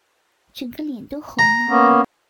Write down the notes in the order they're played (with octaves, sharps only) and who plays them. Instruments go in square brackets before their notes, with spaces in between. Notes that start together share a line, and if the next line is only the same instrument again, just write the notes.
[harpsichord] A#5
[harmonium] A#3 B3 C#4